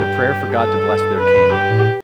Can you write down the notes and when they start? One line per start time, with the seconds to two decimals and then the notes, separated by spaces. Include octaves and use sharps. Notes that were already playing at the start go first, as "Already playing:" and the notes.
Already playing: G2 G4
0.53 A4
1.19 F#2 B4
1.36 F#2
1.53 G2 G4
1.70 A2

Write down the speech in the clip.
a prayer for God to bless their king.